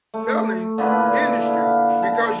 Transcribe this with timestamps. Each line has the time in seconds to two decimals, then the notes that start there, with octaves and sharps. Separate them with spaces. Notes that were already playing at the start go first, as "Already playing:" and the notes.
0.14 A3
0.78 A#2 D3 E4 B4
1.50 F5
2.02 A5